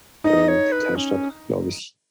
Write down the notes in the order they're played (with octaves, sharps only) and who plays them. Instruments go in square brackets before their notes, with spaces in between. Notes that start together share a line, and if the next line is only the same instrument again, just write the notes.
[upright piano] D#4 [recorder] D#5
[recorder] C#5
B4
C#4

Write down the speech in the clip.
äh, der Kleinstadt, glaube ich,